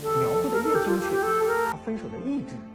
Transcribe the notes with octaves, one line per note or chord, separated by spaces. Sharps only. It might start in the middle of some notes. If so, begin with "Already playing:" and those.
A4
A#4
A4
G4
F4
G4
G4
A4
A#4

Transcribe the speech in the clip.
描绘的越精确，他分手的意志